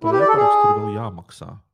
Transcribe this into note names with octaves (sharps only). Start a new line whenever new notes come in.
E4
G4
D5
A4
G#4